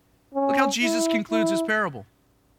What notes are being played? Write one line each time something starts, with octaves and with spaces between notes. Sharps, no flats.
C#4
E4
E4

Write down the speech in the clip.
Look how Jesus concludes his parable.